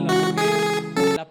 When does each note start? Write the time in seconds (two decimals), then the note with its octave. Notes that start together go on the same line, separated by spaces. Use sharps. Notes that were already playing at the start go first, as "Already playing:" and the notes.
Already playing: C#3 E3 G#3 C#4
0.09 F#4
0.37 G#4
0.96 C#3 F#3 C#4 A4